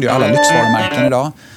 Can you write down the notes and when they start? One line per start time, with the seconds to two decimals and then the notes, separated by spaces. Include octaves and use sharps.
0.08 C3
0.19 D3
0.35 A5
0.49 E3
0.79 F#3
0.91 D3